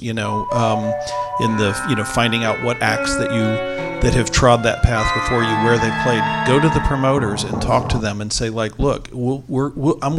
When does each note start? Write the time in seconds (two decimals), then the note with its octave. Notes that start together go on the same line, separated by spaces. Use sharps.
0.24 B5
0.48 D5
0.60 F#5
0.80 D5
1.10 B5
1.47 C3
2.44 A4
2.86 C#4
3.40 F#4
3.78 E3
4.56 F5
4.95 D4 C5 F5 D#6 B6
5.35 D#3 A3 A4 E5 A5 G#6
6.23 A#5
7.17 C2 G#2 G3
7.33 G#3
7.53 F2 A3 C#4
7.66 C2
7.84 G2 B2 F3 F#3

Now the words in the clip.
You know, um, in the you know finding out what acts that you that have trod that path before you, where they've played. Go to the promoters and talk to them and say like, look, we're, we'll, I'm